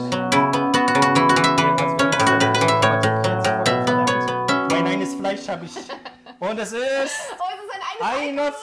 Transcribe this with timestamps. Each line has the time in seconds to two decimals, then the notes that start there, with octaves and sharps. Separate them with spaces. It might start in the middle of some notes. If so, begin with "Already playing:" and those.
Already playing: B2 B3
0.12 F#3
0.32 C#3 E4
0.53 B3
0.74 B3 F#4
0.88 F#4
0.95 C#3
1.02 F#4
1.15 E3 E4
1.29 F#4
1.36 E3
1.44 E5
1.58 E3 B4
1.78 E3
1.99 C#4 C#5
2.12 B4
2.19 A2
2.26 F#4
2.40 A2 B4
2.54 B4
2.61 E3
2.68 E5
2.82 A2 C#5
3.03 A2
3.24 F#3
3.44 A2
3.66 B2 E5
3.87 B3
4.07 B3 C#5
4.28 B3
4.48 C#4 E5
4.70 E3